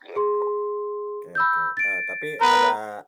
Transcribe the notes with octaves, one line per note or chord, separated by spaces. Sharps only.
G#4 C6
B5 E6 G6
A6 D7
B3 A#4 B4 A#5